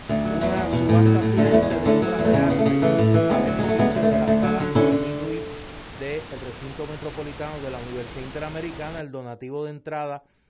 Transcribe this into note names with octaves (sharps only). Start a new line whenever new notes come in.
D2
F#3
E2
E2
B2
A2
F#3
A2
D3 A3
G#3
E2 A3
G#3
E2
D3 A3
F#3
E2
A3
C#3 G#3
C#3 B3
A3
C#3
E3 A3
A2
E3
D2 G#3 B3
F#3
F#3 G#3
A3
D2 G#3 B3
D2
A3
D2
D2 A3
F#3
D3
D3 C#4 E4
D3